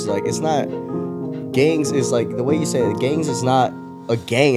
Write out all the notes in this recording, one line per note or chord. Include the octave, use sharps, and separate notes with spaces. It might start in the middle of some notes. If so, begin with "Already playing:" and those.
Already playing: A#2 F3 G#4
A#4
A#2 F3 A#4
G#4
C3 F3 C5
A#4
C3 F3 G#4
G#4
C3 D#3
C3 D#3 G4
G#4
A#2 F3 G#4
A#4
A#2 F3
C5
A#2 F3
A#2 F3 A#4
G#4
C3 F3
A#4
C3